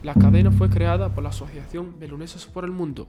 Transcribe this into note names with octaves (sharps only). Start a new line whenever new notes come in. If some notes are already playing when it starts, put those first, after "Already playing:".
C2 G2 G3 A#3